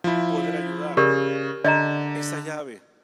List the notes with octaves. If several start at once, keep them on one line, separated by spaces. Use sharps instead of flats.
F3 E4
C#3 G4 A#4 D5
D3 D5 D#5 A#5